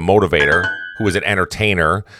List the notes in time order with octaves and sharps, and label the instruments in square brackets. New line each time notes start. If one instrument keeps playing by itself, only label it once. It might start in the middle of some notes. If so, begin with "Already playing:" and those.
[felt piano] G#6
G6
F#6